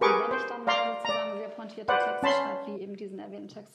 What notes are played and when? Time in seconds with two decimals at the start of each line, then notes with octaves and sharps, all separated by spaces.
0.01 G4 G#4 A#4 B4 C#6 D6
0.31 C5
0.67 D5 F5 A#5 C6
1.05 D5 A#5
1.88 B4 C5 D5 F#5
2.23 C#4 A5 B5 C6